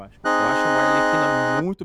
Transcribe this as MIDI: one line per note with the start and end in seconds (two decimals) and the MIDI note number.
0.25 1.59 60
0.25 1.59 63
0.25 1.59 68
0.25 1.59 75
0.25 1.59 90